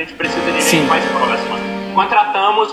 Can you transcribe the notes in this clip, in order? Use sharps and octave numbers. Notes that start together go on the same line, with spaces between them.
G3 A#3 C4 C#4 A4 D#5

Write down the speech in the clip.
gente precisa de gente Sim. mais próxima. Contratamos